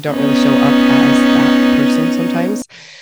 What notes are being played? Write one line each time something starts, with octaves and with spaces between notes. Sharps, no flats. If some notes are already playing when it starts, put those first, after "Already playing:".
B3 C#4 D#4